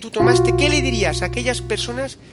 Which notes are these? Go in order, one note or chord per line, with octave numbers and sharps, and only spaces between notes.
B1 F4 F#4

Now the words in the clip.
tú tomaste, ¿qué le dirías a aquellas personas